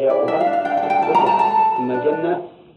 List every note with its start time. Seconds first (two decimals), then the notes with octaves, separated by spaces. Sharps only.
0.09 E4 D5
0.28 A4 E5
0.40 F5
0.46 D4
0.53 F5
0.65 D4 G5
0.77 G5
0.83 A4
0.90 G5
1.02 F4 A5
1.15 A#5
1.20 A4
1.26 A5
1.39 A4 A5
1.57 A4
1.76 A4
1.94 D4
2.13 D4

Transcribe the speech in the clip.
جاءوها فتحت. ثم الجنة